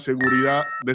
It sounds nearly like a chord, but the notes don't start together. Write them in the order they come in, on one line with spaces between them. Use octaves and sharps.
A#6 A6 E6